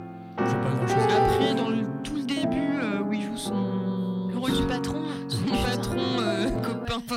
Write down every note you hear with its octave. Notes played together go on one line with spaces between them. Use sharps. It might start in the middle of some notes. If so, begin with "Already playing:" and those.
Already playing: A2 F3 A3 C4 F4
A#2 G3 C4 F#4
F#4
G4
A4
G#4
G4
F#4
C#3 F#3 A3 C4
D#4
C3 F3 A3 C4 E4
D#4
C#4
D4
G#4
A#2 G3 B3
C#3 F#3 A#3
A#2 G3 C4
F4
F#4
F4
E4
F4
B2 F#3 A3 C4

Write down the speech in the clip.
J'ai pas grand chose à dire. Après, dans le, tout le début, euh, où il joue son. Le rôle du patron. son patron euh, Ah copain.